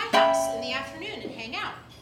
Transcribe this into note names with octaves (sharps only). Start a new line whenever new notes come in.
C#4 E5 G5 B5